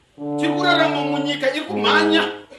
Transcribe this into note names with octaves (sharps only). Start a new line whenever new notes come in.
D3
G#2